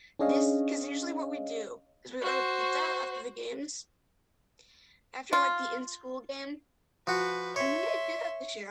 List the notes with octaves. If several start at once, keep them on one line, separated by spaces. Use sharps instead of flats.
C#4 D4 G#4 C#5 D#5 F5
F#4 C5
F4
F3 F#4 B4
C#5 E5 C6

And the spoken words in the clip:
this because usually what we do is we order pizza after the games, after like the in-school game, and we didn't do that this year.